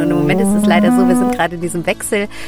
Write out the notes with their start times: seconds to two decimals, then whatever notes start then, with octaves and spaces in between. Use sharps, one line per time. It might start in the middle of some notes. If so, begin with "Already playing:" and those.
Already playing: D3
0.33 F#3
0.38 G3
0.51 G#3
0.63 G#3
0.75 G#3
0.88 B3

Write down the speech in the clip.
Und im Moment ist es leider so, wir sind gerade in diesem Wechsel